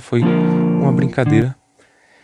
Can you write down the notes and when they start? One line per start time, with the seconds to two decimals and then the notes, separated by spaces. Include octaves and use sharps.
0.22 D3 F3 A#3 F4 A#4
1.26 D3